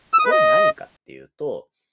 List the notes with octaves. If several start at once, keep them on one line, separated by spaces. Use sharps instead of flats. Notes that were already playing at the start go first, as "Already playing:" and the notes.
E6
D#6
B4
D#5